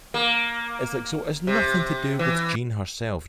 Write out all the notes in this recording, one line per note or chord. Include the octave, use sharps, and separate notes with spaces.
A#3
C3
E3